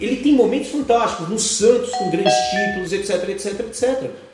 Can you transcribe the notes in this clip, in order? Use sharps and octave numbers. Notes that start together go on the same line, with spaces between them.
F#5
D#5 F#5
A6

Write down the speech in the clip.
ele tem momentos fantásticos no Santos com grandes títulos, etc, etc, etc.